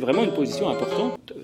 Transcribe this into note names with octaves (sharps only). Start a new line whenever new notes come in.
E2 G3 G4
C#3
F4
G4
F3 G#3 G#4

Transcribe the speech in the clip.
vraiment une position importante